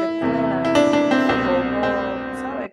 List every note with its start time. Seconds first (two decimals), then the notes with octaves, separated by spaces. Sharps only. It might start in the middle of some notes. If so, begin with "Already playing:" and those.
Already playing: E4
0.21 E2 C3 E3
0.65 E4
0.75 D4
0.93 D4
1.11 C4
1.29 C2 B2 C4
1.83 C4